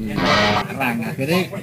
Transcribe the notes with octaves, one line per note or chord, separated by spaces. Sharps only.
F2
G2
G#2